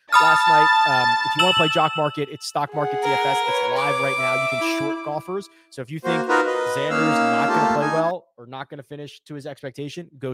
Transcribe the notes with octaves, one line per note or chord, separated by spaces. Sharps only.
A5 B5 D#6 F6 A6
E6 E7 F#7
G#4 F#5
A#4
B4 C#5
D6
E5
E4
A#3 F#4 C5
D#4 F4 F#4 A#4 B4
B4 D#5
A#3 C#4 D#4 F5 E6
A3 A#3 F4 G4 A5
D#4 G#5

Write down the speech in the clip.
last night. Um, if you want to play Jock Market, it's Stock Market DFS. It's live right now. You can short golfers. So if you think Xander's not going to play well or not going to finish to his expectation, go